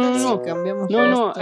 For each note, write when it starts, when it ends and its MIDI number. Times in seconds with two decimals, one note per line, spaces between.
0.14 0.53 47
0.55 0.88 72
0.97 1.12 49
0.97 1.11 74